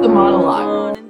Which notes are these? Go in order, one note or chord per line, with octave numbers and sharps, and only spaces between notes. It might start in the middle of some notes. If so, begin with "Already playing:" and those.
Already playing: D#3 C#4 F4
C#3 G#3 D#4 G#4